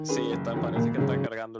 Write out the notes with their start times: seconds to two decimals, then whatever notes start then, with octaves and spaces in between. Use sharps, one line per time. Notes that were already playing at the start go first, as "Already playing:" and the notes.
Already playing: D#3
0.09 G#3 C#4 G#4 B4
0.32 F#1
0.54 F2 D#3 F#3
0.75 G#1 A#2
0.98 G#2 C#3 F#3 C#4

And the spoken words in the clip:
sí, está, parece que está cargando